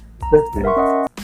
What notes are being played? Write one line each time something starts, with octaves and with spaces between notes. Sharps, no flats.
A#5
A#4 E5 F#5 C6 C#6
C#4 D#5 F#5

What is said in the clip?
Com certeza.